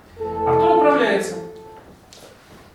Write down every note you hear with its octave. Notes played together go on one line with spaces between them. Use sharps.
A2 E3 A4
A2 F3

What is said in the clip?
Артур отправляется